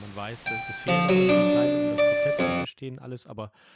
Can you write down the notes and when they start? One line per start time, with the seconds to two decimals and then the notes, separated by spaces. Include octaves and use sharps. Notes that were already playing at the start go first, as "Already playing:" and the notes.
0.46 G5
0.88 F3
1.09 F#3
1.29 D4
1.98 D5
2.39 F2